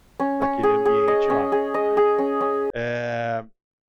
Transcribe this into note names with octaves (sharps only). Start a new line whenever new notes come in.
C#4
C#4
G#4
G#4
D#5
C#4
G#4
D#5
G#4
C#4
C#4